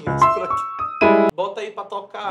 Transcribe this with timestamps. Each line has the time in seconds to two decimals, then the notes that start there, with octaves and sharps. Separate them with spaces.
0.07 C#2
0.21 E5 C6 E6
0.50 C#6
0.79 D#6
1.01 G3 G#3 E4 D#7